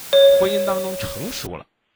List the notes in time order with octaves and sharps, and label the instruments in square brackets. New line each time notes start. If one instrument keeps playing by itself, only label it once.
[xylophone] C#5